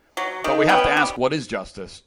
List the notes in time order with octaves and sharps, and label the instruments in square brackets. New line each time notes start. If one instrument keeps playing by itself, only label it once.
[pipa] F#3
D#3
B3 C#4 G5
G3